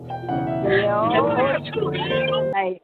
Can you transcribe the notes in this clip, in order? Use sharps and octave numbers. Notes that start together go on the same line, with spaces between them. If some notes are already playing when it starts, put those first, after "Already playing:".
Already playing: E1
G5
E2 C#3 E3 F#5
E5
A#1 D5
G#2 E3
G1
F2 D3
D#2 C5
C5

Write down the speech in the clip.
Yo, You have two girls? Like,